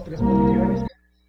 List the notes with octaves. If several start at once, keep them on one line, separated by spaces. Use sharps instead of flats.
C2 A#3